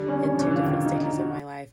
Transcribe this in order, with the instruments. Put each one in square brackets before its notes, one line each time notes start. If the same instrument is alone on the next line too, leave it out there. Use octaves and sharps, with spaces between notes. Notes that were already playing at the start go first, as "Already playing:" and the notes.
Already playing: [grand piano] D3 [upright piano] G3
[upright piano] C#4
C#4
[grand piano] F3
[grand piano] E3 [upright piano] C#4
[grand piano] D3 [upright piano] F4
[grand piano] D#3
[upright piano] F4
D#4
D#4
F#4